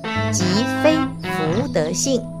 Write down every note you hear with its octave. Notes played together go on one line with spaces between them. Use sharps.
A3 A4
D#3 C4
C4
F#3
D#2 A#2